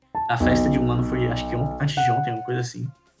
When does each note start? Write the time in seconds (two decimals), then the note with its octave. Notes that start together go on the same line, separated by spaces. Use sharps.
0.15 A5
0.40 B1
1.97 F#5